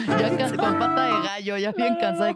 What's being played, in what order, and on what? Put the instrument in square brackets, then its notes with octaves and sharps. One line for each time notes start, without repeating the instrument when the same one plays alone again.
[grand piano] A#2 A3 C4 [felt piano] D3
[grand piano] G1 [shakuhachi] E4 [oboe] A4
[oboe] E5 [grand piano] F#5
[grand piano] D#3 D#6 [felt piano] C6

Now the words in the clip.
ya ca- Exacto. con pata de gallo, ya bien no, cansada no.